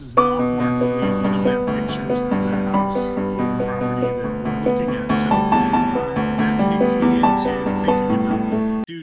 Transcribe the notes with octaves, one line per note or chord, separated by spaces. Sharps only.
B3 D6
B2
B2
B3
G2
G2
B3
D2
D2
B3
G2
G2
G3 B5
B3
G2
B2
B3
B2
B3
D2
D2
B3
D2
D2
G3 A5
E2 A5
E2 A5
B3
D2
D2
G3
B3
E2
G3 A5
B3
G2
B3 A5
A2
A2
A3